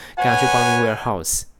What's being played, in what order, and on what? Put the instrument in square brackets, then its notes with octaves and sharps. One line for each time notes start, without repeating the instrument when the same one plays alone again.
[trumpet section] B4 C#5 G#5 [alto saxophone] F#5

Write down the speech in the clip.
跟他去 Bunny Warehouse。